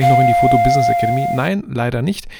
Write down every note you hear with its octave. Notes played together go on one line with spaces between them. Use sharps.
F5